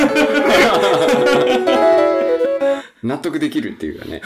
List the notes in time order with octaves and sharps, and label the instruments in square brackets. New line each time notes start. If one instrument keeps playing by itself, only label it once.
[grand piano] A4 [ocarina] C#5
[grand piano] G#4
[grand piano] G#4 [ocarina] B4
[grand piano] A4
G#4
F#4
F#4
F#4
[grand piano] E4 [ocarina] C#5
[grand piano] G#4
[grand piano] F#4 [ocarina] E5
[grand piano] F#4
[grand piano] E4 [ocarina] D5
[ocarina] C#5
B4
B4
C#5
[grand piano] C#4 [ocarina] C#5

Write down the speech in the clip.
納得できるっていうかね。